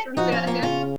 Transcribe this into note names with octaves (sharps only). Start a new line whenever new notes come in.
F3 D#4 F#4
C#4 F4
A#3 C#4
C#3 C#4 F4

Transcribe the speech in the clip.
supone, conspiración.